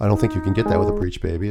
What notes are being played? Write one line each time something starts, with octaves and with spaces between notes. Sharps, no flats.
D#4
G#3